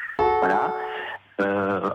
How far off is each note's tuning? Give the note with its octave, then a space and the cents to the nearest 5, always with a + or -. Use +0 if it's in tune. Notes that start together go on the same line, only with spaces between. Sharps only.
F#4 +0 A4 -25